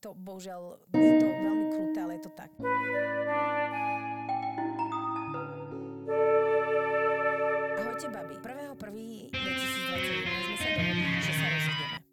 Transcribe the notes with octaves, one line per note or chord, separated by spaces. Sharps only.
D#4
B4
D5
D4
G#5
G5
G5
E4
A#5
D#6
A5
B4
A4 D5
C4
F#3
F4
D#4
F3
C#3
D#3
D#3
B5